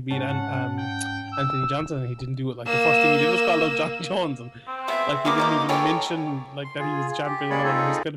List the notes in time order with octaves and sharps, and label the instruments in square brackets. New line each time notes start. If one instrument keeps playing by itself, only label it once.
[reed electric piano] G#2 C#4 A5 [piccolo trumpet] F#5
[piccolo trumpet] G5
E6
[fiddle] A#3 E6
[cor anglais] C4
[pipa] G#3 B3 [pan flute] E5
[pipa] G#3 B3 G#4 [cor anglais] A#3 [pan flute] D6
[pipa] B2 D#3 D#4
[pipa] B3 G#4 C#5 [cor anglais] A4 [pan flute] G5
[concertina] C6
F4 G#4
G4
G#3 A#3 G#4 C#5 D5 B5
C4 D#4 F4 G#4 A4